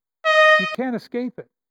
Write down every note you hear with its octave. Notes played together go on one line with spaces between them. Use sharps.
D#5